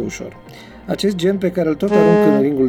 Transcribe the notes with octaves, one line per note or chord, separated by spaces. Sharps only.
G#3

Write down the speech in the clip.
ușor. Acest gen pe care îl tot arunc în ringul